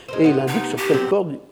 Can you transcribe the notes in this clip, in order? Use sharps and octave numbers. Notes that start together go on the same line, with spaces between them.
G#3 A#4 C5
C3 B3
D#4
G4
F#3 C4 C5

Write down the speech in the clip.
et il indique sur quelle corde